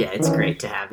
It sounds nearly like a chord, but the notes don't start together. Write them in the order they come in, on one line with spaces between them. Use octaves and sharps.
D#3 E3 C#4